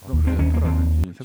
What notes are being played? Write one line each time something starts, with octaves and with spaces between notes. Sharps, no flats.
D#2
C4
D#2 C#4
A#3
D#2 C4